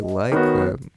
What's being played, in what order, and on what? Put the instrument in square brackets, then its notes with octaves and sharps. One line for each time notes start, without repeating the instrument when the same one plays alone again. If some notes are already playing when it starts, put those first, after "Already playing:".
Already playing: [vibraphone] D#5
[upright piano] D#3 B3 F#4 [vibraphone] C#5